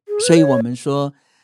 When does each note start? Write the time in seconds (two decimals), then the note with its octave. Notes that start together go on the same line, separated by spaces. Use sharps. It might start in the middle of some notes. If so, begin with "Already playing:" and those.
0.08 G#4
0.23 B4
0.37 C#5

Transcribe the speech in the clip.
所以我们说，